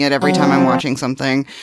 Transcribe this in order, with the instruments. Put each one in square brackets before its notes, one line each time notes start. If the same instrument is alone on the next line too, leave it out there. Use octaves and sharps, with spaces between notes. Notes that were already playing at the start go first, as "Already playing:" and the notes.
[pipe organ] F3 C4 [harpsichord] F#3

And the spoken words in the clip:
it every time I'm watching something.